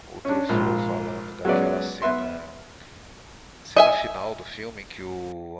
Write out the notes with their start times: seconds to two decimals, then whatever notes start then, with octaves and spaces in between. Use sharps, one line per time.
0.25 C#4 D4
0.49 A#1 G#2 F4
1.45 F#3 G#3 B3 C#4 B4 D5
2.02 B3 B4 E5 C6
3.76 D#5 E5 G#5